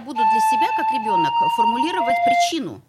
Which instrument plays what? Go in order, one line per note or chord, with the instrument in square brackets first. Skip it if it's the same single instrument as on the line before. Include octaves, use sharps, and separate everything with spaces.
[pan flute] A5
A5
A#5
F5
F5